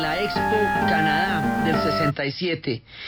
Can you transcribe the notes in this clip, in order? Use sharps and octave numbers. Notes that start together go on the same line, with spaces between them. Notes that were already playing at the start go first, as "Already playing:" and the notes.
Already playing: F2 F5
G2 G#5
G2
G#2 G5
G#2 G5
A#2
G#2
G2 E5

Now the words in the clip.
la Expo Canadá del 67.